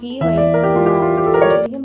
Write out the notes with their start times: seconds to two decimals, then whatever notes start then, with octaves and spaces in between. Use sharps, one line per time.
0.21 E2 E3 E5
0.37 D5
0.54 A#4
0.64 G4
0.75 F4
0.86 G4
1.02 F4
1.17 G4
1.26 A4
1.34 A#4
1.42 C#5
1.50 D5